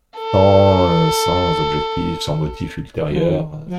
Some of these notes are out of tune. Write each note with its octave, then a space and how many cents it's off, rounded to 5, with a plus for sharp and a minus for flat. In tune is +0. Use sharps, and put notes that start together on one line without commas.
A4 +20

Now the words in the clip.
Sans, euh, sans objectif, sans motif ultérieur, mhm.